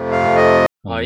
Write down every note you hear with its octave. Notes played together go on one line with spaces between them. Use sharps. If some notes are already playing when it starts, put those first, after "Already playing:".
Already playing: F2 C3 F3 A3
F5
D#5